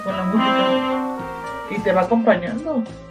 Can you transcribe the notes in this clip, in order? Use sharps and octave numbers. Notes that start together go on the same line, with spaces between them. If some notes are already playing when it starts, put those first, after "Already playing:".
Already playing: D#5
E4
C4 D5
D4
F#4
A#4
D5
D4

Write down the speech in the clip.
con la música. Y te va acompañando.